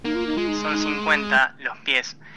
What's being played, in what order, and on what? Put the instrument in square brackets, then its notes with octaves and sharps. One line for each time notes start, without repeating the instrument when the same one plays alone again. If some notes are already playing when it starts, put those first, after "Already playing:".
[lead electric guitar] A#3 [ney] D#4
[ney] F4
D#4
[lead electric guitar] G#3 [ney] F4
[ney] D#4
D#4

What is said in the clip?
Son 50 los pies